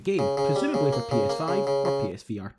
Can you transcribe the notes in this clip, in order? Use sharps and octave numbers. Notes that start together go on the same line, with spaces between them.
C#3
C#3
G3
C#3
A#3
C#3
A#3
C#3
C#3
C#3